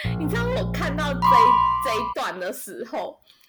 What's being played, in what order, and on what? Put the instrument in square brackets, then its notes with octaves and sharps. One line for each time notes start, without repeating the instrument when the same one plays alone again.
[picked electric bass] A#1
[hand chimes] B5 C6 D6